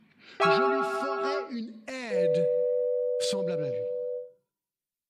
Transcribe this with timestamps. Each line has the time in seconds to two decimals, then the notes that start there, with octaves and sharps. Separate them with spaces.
0.40 G4 E5 G#5 C#6 E6 F6
2.10 B4 D5